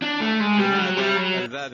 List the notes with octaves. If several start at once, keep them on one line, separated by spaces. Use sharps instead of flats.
D4
A3
G#3
G3
F#3
G3
F#3